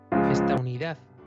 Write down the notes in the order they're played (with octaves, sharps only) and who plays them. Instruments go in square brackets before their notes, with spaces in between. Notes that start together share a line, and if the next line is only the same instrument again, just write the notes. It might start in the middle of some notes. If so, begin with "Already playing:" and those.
[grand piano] C#2 C#3 F3 G#3 F4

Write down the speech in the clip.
esta unidad